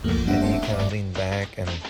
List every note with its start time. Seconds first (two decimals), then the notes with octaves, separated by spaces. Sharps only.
0.03 C#2 F#2 F3 A3 A#3
0.25 F#3 G3 A#3 D4 E5 F#5
0.41 A3 C4 C#4 A4 C5 F#5
0.52 E5
0.73 F2 G#2 D5